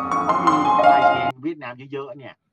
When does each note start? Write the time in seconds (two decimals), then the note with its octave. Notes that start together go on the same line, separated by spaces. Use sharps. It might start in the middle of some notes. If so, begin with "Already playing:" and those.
Already playing: F2 C#6 D#6
0.11 C#6
0.29 C6
0.47 C6
0.65 G#5
0.79 D#5
0.83 F5
1.02 F5